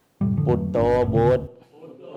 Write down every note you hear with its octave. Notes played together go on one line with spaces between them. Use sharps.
F2 A2 C3 G3
F#2 A2 D3 F3
F2 F#3 A3
G#1 C#4 D4
F1 A2
D2 A2 C#3 C4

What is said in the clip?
ปุตโตบุตร